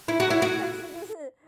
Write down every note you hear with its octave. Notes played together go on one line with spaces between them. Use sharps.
E4
F#4
E4
F#4